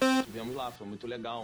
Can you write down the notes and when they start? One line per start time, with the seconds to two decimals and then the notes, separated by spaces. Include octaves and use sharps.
0.02 C4 C5